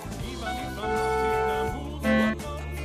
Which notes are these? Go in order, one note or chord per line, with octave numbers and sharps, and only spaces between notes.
F#5
A4 F#5
A3 C4